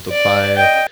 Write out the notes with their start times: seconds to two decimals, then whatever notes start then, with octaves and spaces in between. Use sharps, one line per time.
0.11 D5
0.57 D#5 G5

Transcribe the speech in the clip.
То това е,